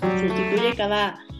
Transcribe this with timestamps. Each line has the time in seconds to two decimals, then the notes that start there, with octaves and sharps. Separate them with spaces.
0.02 F#3 G3
0.30 A3
0.57 A#3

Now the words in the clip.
sustituye cada,